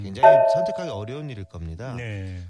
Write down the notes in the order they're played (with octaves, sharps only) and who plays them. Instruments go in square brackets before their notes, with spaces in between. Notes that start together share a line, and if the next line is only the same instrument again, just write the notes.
[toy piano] C#5 D#5 E5 A5